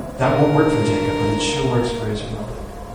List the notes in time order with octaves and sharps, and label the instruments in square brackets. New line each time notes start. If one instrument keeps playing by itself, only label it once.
[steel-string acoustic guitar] A#2 D3 D#3 [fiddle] A#4